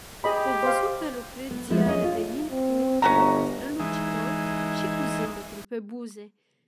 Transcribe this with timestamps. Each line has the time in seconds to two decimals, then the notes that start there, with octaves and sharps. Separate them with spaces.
0.24 G4 G#4 D#5 B5
0.63 C5 F5
1.51 B3
1.70 F3 G#3 A3 E4
1.86 C#4 C#5 D#5
2.04 F4
2.51 C4
3.02 G1 C#4 F#4 A#5
3.79 E3 G#3 D#4